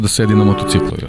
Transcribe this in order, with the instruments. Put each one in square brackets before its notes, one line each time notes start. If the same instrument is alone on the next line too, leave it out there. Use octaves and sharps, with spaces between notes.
[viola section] D3 G3 D4 F#4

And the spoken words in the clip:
da sedi na motociklu još.